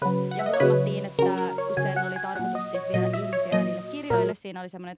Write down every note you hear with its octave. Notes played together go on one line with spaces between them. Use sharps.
C#3 F#3 B4
F#5
E5
D#5
C#5
C#3 F#3 B4
C#3 F#3 A#4
A#4
C#5
C#3 F#3 G#5
F#5
G#5
A#2 F#3 F#5
D#5
C#5
A#2 F#3 D#5
E5
C#5
A#2 F#3 D#5
A#2 F#3 A#4